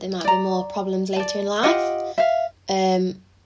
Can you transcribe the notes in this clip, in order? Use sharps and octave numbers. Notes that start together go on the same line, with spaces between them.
D5 A#5
D5 A5
F4 G4 D#5 F#5
E5 F5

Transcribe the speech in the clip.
there might be more problems later in life. Um,